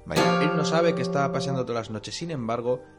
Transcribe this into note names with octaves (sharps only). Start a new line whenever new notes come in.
F3 G4 C#5 F5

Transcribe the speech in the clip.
Él no sabe que está paseando todas las noches, sin embargo,